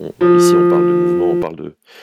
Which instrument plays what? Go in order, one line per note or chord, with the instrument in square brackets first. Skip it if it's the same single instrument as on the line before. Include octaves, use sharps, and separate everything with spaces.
[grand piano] F3